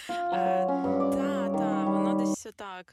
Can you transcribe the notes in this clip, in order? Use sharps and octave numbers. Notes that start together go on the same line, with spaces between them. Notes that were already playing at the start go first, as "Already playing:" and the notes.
F4
F#3
C#5
C#4
G2
D5
C#5
D#3
C#5
G3